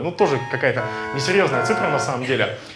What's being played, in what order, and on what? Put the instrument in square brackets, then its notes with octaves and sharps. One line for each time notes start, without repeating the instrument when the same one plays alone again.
[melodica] G#5 A#5
A3 E4 F#5
F#3 A3 F4 F#4